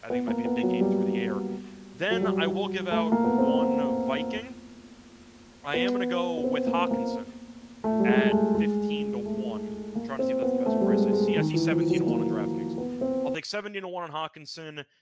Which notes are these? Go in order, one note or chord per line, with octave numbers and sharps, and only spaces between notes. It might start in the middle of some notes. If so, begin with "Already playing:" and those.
B3
A#3
B3
F#3
G3
F#3
G3
A3
A#3
B3
C4
B3
B3
B3
C4
A#3
A#3
A3
G3
G#3
A3
G#3
A3
A#3
C4
B3
A3
G3
G#3
G#3
D#3
E3
F3
F#3
A#3
B3
C4